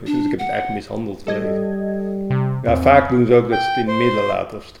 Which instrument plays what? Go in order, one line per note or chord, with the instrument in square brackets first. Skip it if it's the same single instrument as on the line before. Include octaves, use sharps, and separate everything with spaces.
[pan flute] D4
F#5
[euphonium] G3 [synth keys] A4 D#5 G#6
[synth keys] C3
[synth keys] E2 G#2 [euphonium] C4
[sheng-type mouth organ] G5
C5